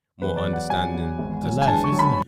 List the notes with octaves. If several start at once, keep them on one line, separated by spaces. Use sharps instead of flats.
E2 B4
D5
F#3
F#5
F#3 G#5
E2
G#1
F#3
G#5
D3 A5
C#6
F#3
B5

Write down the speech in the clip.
more understanding To as life, to, isn't it?